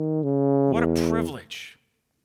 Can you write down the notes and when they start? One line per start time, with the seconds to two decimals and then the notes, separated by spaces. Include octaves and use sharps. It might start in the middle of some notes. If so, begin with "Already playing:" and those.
Already playing: D#3
0.23 C#3
0.73 E2